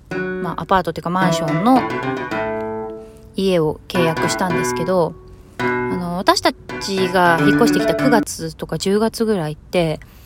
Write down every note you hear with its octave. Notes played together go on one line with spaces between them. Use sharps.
F#3
E3
E3
A2
B2
C3
B2
A2
B2
B2
A2
B2
B2
B2
B2
C3
D3
D3
F#3
A3
D3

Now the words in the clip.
まあ、アパートっていうかマンションの家を契約したんですけど、あの、私たちちが引っ越してきた9月とか10月ぐらいって、